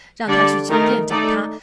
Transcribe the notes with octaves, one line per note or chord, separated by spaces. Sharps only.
D3 G3 D4 A4 D5
D#3 A3 D#4 A#4
A3 D#4 A4 D5